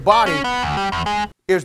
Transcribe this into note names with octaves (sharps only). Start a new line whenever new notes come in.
D5
C#4
B3
D2
G3
E2
G#3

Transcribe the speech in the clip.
body is